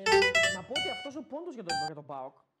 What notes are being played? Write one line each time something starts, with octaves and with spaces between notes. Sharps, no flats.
A4
G4
B4
E5
D5
F#5
G5